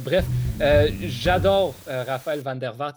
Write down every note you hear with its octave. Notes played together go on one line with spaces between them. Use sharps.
B2
A2
G2
F#2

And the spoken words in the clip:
Bref, euh, j'adore Raphaël Van der Vaart.